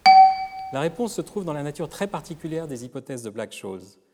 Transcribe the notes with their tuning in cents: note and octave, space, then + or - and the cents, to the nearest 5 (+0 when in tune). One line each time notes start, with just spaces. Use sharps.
G5 -45